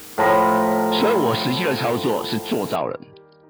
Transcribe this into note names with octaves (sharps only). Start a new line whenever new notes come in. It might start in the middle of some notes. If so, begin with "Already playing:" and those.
A2 F3 A#5 B5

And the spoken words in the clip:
所以我实际的操作是做到了。